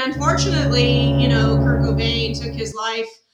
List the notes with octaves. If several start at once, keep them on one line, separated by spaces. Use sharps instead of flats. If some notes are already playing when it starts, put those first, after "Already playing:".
D2 C#3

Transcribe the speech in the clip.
unfortunately, you know, Kurt Cobain took his life.